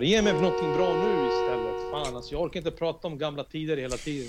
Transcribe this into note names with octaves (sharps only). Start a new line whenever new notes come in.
F#4 A#4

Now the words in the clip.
Ge mig någonting bra nu istället. Fan, alltså jag orkar inte prata om gamla tider hela tiden.